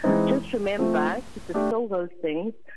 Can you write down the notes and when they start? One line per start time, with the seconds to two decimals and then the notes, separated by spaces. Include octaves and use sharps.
0.03 E3 G#3 C4 D#4
0.79 F3 A3 C4
1.54 A3 D4 G4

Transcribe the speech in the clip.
Just remember to distill those things,